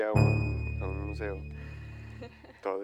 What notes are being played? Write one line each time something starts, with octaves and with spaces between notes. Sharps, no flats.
D2 A2 D#7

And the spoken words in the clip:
a un, a un museo, ¿todo